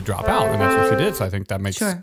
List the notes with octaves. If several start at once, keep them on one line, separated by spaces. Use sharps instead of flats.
A3 C5
A4
G4
C4 A4
G4